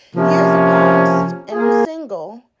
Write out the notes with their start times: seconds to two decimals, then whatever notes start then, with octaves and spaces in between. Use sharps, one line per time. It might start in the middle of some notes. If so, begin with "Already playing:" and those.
0.14 C3 F3 A#3 C#4
1.51 A#3 F4 G#4